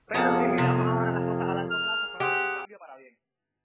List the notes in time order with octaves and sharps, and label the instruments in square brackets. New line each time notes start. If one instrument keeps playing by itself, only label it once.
[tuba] F2 [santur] A#3 G#4 [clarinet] B3 [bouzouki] F#5 A5
[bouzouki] C3
[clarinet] F6
[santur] C4 G#4 [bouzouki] G4 [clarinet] F#5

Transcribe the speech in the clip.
Pero, si miramos ahora las cosas a largo plazo, fue un cambio para bien.